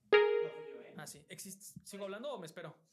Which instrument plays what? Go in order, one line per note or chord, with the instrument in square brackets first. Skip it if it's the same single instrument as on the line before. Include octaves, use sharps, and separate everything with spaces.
[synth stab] G#4 A#4